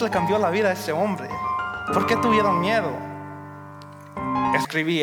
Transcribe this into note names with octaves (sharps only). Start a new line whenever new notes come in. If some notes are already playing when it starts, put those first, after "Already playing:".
Already playing: G#2 G3
G#5
A#5
C6
D6
F6
F6
G2 D3 G3 D#6
C6
D6
C6
C6
C3 G3 C6
G#5
A#5